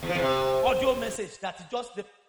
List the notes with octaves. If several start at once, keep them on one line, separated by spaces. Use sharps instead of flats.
E2
F3
E2
C3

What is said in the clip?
audio message that just the